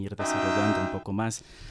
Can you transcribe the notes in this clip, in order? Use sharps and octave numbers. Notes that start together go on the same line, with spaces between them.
F#2 D#4 E5 G5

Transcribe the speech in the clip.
ir desarrollando un poco más.